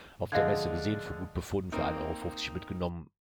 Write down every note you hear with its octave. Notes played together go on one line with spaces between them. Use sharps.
D3 F3 G#3 D#5 F5 G#6
A#3 C4 D#4